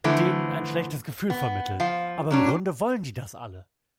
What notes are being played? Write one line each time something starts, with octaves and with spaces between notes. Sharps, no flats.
D3 E3 F3 A3
B3
F3 F5
F#3 C#4 D4